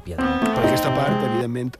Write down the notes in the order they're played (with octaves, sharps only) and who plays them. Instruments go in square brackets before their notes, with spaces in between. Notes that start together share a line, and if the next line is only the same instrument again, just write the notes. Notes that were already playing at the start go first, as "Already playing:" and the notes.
[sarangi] B3 [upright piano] C4
[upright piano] A3
[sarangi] C4
[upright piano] D#4
C3
G#3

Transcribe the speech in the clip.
piedra. Per aquesta part, evidentment,